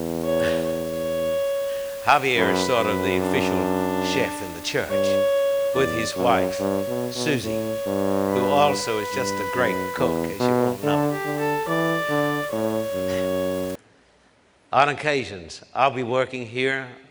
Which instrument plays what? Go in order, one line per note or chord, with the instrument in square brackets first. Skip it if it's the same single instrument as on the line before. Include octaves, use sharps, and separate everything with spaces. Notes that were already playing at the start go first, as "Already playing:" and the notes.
Already playing: [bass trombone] E2
[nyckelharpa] C#5
C#5
[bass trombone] F#2 [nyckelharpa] B4
[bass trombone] F#2
[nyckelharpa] D4
[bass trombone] G2 [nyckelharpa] C#5
[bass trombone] E2 [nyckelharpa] D5
[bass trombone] F#2 [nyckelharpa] C#5
[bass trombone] G2
B2
B2
[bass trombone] A2 [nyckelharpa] C#5
[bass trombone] G2
[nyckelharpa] B4
[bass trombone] G2
F#2
E2
B2
[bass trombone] D3 [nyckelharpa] A4
[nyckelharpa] G4
[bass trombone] D3
[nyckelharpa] A4
[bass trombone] E3 [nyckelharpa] D5
[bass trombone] D3
[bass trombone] A2 [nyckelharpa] C#5
[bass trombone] F#2